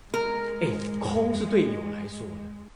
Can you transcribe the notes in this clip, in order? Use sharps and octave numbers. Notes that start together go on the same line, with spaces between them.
G#3 A#4